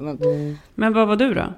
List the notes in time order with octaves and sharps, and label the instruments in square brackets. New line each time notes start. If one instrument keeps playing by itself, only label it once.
[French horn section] D3 B4